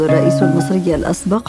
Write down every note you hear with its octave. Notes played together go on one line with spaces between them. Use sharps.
C#3 D#5
D#5
C#4
C#4